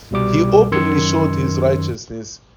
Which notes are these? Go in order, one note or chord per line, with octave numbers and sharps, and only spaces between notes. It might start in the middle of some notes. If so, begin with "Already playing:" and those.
C2 B2 G3 D6
F#2 D#3 C6 E6 G#6 C#7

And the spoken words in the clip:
He openly showed his righteousness